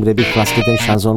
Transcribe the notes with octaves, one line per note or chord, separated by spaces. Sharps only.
E3 A3
G#4 B4
D4 A#4
D#5
A#2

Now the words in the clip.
kde bych vlastně ten šanzon